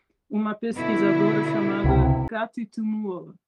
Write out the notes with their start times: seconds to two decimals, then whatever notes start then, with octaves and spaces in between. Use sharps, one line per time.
0.74 B2 D3 E4
1.84 C#2 C3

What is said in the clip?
uma pesquisadora chamada Kati Tumuola.